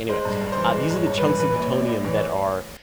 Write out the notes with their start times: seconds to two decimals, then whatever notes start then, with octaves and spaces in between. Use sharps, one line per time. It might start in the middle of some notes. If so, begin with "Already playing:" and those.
0.09 G#3 C5
0.25 G2
0.41 G2
0.52 C5
0.58 E3
0.74 G#3
0.90 G2
0.96 C#5
1.07 G2
1.18 B4
1.23 E3
1.39 E3 B4
1.56 A#1
1.61 C#5
1.72 A#1
1.83 D5
1.88 A2
2.04 E3 C#5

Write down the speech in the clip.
Anyway, uh, these are the chunks of plutonium that are